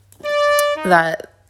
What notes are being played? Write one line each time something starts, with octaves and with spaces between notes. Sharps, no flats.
D5
D#4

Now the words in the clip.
That